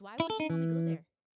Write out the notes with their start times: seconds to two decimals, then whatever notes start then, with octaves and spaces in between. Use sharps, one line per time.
0.20 E4
0.30 A4
0.40 D#4
0.50 E3